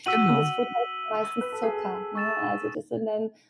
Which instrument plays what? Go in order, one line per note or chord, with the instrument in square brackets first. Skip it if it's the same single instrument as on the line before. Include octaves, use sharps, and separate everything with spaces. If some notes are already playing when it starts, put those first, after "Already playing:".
[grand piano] F#4 [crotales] E6 B6 D#7 F#7
[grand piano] B4
A4
G#4
[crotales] C#6 E6 A6 E7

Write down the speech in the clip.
Genau. Und das Futter ist meistens Zucker. Ne? Also das sind dann